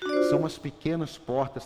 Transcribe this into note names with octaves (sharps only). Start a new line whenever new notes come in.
D4 F4 F#4 C5 D5